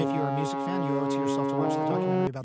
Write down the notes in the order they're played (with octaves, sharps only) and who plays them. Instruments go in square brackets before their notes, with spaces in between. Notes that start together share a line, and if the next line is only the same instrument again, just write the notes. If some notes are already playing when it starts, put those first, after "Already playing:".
Already playing: [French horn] C#3
D#3
F#3